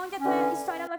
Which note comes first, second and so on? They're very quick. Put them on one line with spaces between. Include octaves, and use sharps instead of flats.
C#4 D3 E3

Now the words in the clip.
onde a tua história ela